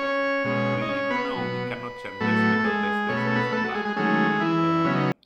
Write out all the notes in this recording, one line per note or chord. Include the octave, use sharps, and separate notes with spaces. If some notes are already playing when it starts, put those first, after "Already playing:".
Already playing: C#4 C#5
B2 G#3 C#4
D#5
C#4 C#5
B3 B4
B2 F#3 B3
A2 F#3 A3 B3 A4
A4
G#3 G#4
B2 A3 C#4 C#5
B4
A4
B3 B4
A3 A4
F#4
G#3 G#4
G#3 G#4
D#3 F#3 G#3 A3 C#4 G#4
E3 E4
C#3 F#3 B3 C#4
D#4